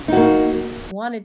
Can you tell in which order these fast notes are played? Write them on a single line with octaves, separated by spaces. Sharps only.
D#4 F#4 A#3